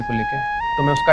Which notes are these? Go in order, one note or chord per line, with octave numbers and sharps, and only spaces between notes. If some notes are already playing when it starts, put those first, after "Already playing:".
Already playing: G#5
A#5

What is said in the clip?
को लेके। तो मैं उसका